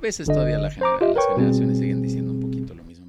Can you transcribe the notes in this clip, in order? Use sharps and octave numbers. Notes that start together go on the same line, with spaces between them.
G1 D3 D#5
C5 A#5 D6
F4 G4 D#5 E5
A#4 B4 C#5 G5 C#6
B2 G3 C4 G#4